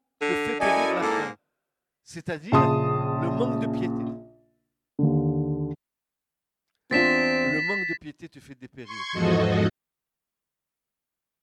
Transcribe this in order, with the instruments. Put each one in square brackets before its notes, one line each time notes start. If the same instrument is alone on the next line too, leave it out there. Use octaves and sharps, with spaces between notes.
[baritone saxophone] D3
[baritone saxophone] F#2 [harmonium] E4 D5 [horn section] A4 G#5 [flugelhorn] D#5
[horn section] G#2 A#3 [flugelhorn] A4
[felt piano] A#1 C#3 A5 C6 D#6
[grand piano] D#2 D3
[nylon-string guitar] E2 D4 F4 [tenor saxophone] C4 [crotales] A6 B6 E7
[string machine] C6 C#6 G#6
E2 G#2 F3 F#4 A4 D#5